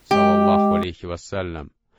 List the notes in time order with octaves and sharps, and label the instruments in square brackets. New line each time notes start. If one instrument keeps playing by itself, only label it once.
[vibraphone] G#3 D#5 G5 [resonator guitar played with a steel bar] G4